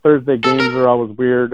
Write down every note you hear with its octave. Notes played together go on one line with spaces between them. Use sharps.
A4
A#4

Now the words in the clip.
Thursday games are always weird.